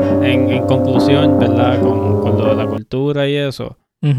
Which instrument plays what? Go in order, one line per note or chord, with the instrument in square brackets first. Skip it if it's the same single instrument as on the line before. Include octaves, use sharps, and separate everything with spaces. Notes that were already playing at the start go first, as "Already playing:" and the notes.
Already playing: [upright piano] G2 C#4 C#5
G2
C4
G2
C4
G2
C4
G2
C#4
G3
G#2
G#2
C#4 C#5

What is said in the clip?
En, en conclusión, ¿verdad? Con, con lo de la cultura y eso,